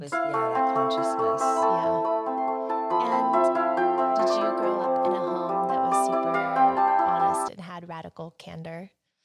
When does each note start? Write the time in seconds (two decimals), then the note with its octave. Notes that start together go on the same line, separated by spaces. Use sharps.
0.12 E4 F5
0.34 A3
0.55 C4
0.75 A3
0.97 E4
1.19 A3
1.40 C4 E5
1.56 B5
1.62 A3 A5
1.83 E4 B5
2.04 A3 B5
2.26 C4
2.37 C6
2.48 A3
2.69 E4 A5
2.90 F3 B5
3.12 C4 B5
3.33 F3 E5
3.55 E4 F5
3.77 F3 G5
3.98 C4 E5
4.19 F3
4.30 D5
4.41 E4
4.62 F3 C5
4.84 C4
5.05 F3
5.27 E4
5.49 G3
5.69 C4
5.91 G3 D5
6.12 E4 D5
6.34 G3 F5
6.56 C4 G5
6.77 G3 A5
6.88 G5
6.99 E4
7.20 G3 A5